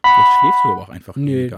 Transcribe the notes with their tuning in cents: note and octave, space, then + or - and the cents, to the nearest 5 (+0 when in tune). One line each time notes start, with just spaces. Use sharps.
F#5 +0 B5 +0